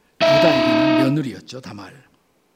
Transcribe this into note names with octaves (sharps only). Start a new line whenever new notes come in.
D#4 E5